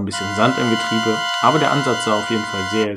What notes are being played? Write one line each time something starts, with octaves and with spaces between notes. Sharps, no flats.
F5 B5 C6 F#6